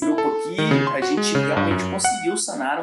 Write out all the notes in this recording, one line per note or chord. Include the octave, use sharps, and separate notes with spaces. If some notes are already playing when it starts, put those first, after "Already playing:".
E4
A4
D#3
C#3
C6
F#4
G#3
C#3
G2
F#2
F#5